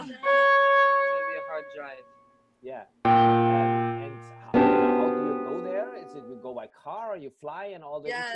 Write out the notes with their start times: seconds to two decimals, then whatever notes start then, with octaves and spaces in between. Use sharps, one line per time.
0.24 C#5
3.05 A#2 G5
4.54 B3 C#4 D4 F#4 G4 C5